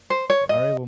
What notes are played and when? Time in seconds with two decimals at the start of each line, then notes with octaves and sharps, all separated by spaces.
0.10 C5
0.30 C#5
0.49 D#5